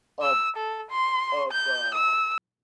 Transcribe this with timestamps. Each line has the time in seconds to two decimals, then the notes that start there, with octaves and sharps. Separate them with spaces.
0.22 E6
0.56 A4
0.91 C6
1.51 G6
1.94 E6